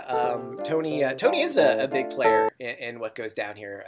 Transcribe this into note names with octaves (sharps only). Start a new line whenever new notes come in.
A4
C3 G4
G3 D4 F4
C3
G3 D4 F4
A2
A3 D4 F4
A2 A4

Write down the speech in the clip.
Um, Tony, uh, Tony is a, a big player in, in what goes down here,